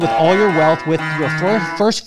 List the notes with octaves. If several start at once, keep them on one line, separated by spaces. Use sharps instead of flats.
A2
B2
B2
D#3
D#3
E3